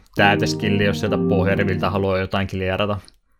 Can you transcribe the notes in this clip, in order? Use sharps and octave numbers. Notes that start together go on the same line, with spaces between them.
G2 D#3 A#3 D#4 G4
G2 D#3 A#3
G2 F3 C4 G4
G#2 D#3 A#3 F4